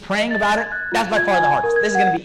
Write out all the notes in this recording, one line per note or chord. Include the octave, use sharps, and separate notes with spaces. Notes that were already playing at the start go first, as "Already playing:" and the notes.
D#5
A6
G#6
F#6
F4
G#6
G#5
A#4
G#6
F#5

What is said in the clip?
praying about it, that's by far the hardest. This is going to be